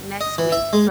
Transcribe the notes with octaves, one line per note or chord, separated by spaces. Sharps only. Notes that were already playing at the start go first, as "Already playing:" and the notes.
D#5
E3
E5
G#3